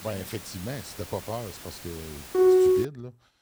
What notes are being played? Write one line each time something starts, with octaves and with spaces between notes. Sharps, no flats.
F#4